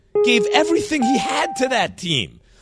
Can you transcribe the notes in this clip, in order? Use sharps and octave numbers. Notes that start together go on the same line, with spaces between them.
G#4
G5